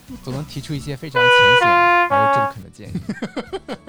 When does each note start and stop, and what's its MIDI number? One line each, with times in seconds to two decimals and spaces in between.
1.16 1.58 71
1.61 2.04 65
2.11 2.48 61